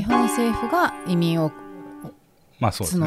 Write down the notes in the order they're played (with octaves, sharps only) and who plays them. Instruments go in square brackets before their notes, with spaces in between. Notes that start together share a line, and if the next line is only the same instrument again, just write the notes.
[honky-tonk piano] D4 F#4 G4 G#5 C6 C#6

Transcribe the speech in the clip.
日本政府が移民をまあそうですね。